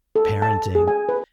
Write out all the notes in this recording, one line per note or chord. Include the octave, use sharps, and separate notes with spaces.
A4
A5
G#4
G#5
B4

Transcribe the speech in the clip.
parenting.